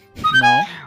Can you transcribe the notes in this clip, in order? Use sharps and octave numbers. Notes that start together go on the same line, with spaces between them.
D#6
G6
G#5